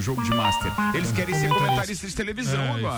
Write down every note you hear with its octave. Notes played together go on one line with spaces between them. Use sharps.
A#3
D5
A#5
G#2
G#3
B1
F#2
G4
B4
G5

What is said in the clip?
jogo de master. Eles Quer querem ser comentarista. comentaristas de televisão É, agora.